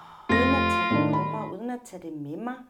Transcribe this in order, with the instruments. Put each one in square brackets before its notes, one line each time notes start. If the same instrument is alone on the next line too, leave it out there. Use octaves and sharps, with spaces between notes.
[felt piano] F1 C4 A#6 [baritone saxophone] F4
[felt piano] A2 D#3 D4
B5